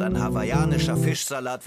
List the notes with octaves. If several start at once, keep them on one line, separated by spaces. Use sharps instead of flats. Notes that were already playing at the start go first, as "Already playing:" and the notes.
Already playing: F#3
C2 B2
D2 D3 E3
C3